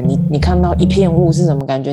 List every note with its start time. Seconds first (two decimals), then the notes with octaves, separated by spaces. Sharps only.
0.04 D3 F3
0.41 D#2
0.67 F3
0.79 D3 F#3
1.17 D3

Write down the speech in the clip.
你你看到一片雾是什么感觉？